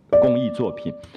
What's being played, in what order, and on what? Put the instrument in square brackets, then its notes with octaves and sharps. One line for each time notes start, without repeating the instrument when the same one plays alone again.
[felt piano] D5